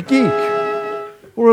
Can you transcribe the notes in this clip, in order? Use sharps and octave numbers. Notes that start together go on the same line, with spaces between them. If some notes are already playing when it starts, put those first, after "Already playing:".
G#4 E5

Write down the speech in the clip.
geek or